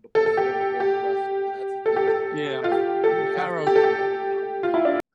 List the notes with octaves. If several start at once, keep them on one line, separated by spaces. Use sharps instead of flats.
A4
A4
G4
G4
A4
G4
A4
F4
G4
A4
G4
A4
G4
F4
E4
D4